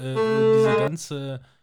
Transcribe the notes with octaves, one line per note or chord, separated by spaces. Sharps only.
A3
G#3